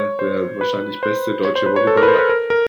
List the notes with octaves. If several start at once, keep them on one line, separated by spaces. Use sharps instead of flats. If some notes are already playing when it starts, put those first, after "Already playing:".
Already playing: C#5
C5
B4
C5
C#5
C5
B4
C#5
A4
A#4
B4
C5
B4
A#4
A#4